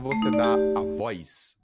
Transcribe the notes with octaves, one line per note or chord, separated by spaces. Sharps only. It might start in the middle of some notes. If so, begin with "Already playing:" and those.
A3
D#4
D5
G4